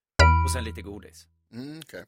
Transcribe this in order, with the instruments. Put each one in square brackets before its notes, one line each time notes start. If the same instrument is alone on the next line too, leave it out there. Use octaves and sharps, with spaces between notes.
[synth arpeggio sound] E2 B5 F6 D7